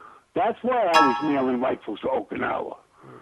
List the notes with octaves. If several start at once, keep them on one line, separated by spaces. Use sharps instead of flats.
G#5 A#5 C#6 E6 G#6 A6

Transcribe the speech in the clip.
that's why I was mailing rifles to Okinawa.